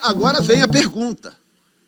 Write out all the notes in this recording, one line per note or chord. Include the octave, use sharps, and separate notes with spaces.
G3
C4
F3 B3
E3 A3
G3
E3 A3
D3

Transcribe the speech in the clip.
agora vem a pergunta.